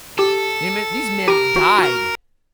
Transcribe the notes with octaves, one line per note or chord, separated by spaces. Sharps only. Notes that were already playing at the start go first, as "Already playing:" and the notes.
G4 A4
G4 A#4
F#4
F#4 A#4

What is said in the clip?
You know, these men died